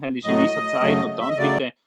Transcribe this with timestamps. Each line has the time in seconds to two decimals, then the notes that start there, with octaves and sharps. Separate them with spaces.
0.24 A2 F#3 A3 D#5
0.81 F#2 C#3 F#3 A3
1.21 E5
1.29 D#5
1.38 C#3 F#3 A3 D5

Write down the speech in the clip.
das ist in dieser Zeit und dann bitte